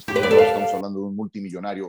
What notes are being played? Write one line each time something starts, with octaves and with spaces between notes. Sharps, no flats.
G4
B4
D5
A4
F5